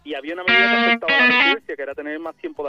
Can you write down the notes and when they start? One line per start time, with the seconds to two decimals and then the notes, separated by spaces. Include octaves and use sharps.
0.49 A#3
1.10 C#4
1.20 B3
1.31 B3
1.40 C#4